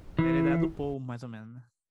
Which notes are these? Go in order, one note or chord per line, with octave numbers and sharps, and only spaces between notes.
E3